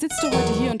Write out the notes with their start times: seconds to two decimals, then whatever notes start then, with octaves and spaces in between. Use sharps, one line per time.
0.11 F#5
0.18 E5
0.25 D#5
0.32 E2 D#3 F#3 C#5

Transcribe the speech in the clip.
sitzt du heute hier und